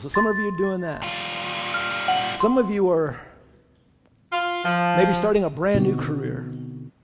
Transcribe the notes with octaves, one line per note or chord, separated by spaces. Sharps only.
C6 A6
G3 F4
F6
F#5
C6
F4
F3
B2 D3 B3 C4 D#4 F#4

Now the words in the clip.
So some of you are doing that. Some of you are maybe starting a brand new career